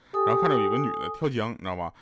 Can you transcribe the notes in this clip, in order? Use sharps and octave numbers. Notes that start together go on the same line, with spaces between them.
G4 A4 G#5 D#6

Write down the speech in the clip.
然后看到有一个女的跳江，你知道吧？